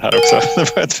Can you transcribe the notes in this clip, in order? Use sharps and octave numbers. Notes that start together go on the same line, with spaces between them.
A#4
G#5
F#5
G5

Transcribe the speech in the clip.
här också. Det var ett